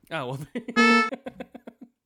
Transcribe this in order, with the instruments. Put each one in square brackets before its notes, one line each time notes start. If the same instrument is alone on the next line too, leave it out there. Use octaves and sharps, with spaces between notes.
[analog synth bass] A#3 [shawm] A4